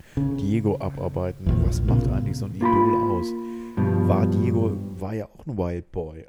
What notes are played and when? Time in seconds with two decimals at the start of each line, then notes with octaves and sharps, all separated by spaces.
0.17 C#3
1.46 A#1 E2
1.88 A#2 C#3 B3
2.61 A#3 F4 A#5 B5
3.77 G2 B2 F3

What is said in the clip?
Diego abarbeiten. Was macht eigentlich so ein Idol aus? War Diego, war ja auch ein Wild Boy.